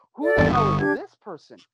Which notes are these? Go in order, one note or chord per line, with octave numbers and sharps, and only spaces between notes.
A4 D5
G#1 E2 G2
G1 C#6 D#6
D4 G4 G#6